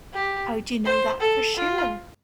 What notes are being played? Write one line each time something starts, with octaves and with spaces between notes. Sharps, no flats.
G4
C5
A4
F4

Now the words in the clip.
How do you know that for sure?